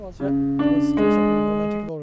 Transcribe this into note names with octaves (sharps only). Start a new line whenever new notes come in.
C#3
D4
G#3